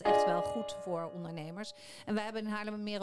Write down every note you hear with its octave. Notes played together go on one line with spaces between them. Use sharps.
D4 F4 G#4 D#5